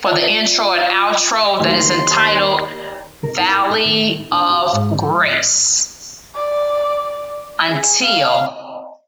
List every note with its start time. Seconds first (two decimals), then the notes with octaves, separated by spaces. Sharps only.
0.06 F4 D5 E5 A5
1.60 D#2 D#3 F#3 A3 C6
3.23 A#4
3.39 E4
3.70 A4
3.85 D#3
4.20 E4
4.32 D4
4.50 F#4
4.72 G#2
4.98 F3
6.35 D5
7.70 G#4
8.01 F5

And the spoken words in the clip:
for the intro and outro that is entitled Valley of Grace. Until